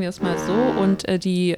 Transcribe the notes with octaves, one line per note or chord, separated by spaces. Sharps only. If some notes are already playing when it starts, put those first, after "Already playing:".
D#2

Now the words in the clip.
wir es mal so. Und äh, die,